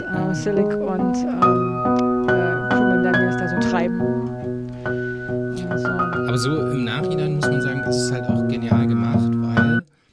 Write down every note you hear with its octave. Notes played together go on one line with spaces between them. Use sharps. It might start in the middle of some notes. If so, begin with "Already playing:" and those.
Already playing: F#6
D#3
G#3
B3
B2 D#6
B3
B2 F#6
B3 F#6
B2 G#6
A#3
B2
B2
B2 F#6
B2
B2 F#6
F6
D#6
B2 F6
B2
F#3
B2 F#6
B2
A#2
A#2
A#2
A#2 F#6